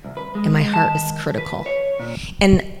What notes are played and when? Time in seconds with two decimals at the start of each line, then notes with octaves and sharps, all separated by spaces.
0.05 C2
0.17 B4
0.35 G#3
0.74 A5
0.86 D#3
1.38 B4
1.66 C#5
2.00 A#2